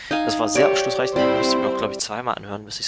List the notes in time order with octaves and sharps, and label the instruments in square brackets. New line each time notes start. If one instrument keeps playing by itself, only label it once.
[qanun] D#4 F5 G#5
[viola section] G4 [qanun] C#5 D5
[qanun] G3 B5 [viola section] C4 E4 C5